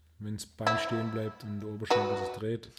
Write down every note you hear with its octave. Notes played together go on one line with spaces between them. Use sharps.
E4
F#4 B4